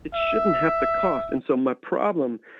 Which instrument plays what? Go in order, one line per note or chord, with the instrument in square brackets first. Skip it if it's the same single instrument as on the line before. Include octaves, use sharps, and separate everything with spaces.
[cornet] E5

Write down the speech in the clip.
it shouldn't have to cost. And so my problem